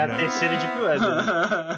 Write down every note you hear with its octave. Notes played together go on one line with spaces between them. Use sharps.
B3 C4 E4 F5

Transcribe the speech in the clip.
É a terceira Deep Web.